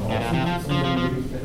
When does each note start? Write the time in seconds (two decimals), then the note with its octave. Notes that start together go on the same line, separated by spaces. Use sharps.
0.11 A2
0.20 A#2
0.34 C3
0.46 F3
0.71 F3
0.84 F3
0.97 F3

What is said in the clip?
außen sozusagen der Möglichkeit,